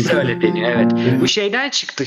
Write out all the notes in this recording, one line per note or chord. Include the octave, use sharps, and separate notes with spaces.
F3
F3
A#2
C3